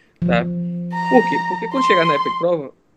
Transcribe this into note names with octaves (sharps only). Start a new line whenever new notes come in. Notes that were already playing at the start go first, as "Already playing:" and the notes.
F3
A#5
C6